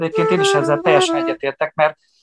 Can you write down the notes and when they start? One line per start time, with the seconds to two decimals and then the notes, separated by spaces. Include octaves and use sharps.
0.13 A4
0.36 G4
0.60 E4
0.83 F#4
1.07 E4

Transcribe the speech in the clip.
Egyébként én is ezzel teljesen egyetértek, mert